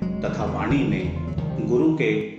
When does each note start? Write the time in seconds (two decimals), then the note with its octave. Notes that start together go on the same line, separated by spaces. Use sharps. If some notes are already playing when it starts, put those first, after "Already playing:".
0.01 F1 F#3 G#3
0.24 D3 E3
0.35 E2 C#3
0.47 D#3
0.70 F1 D3 E3
0.92 D#3 F3
1.04 E2 C#3
1.27 F#3
1.37 C2 D#3 F3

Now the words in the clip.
तथा वाणी में गुरु के